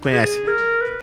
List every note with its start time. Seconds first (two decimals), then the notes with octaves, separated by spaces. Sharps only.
0.13 G#4
0.47 A#4
0.81 B4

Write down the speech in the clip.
conhece.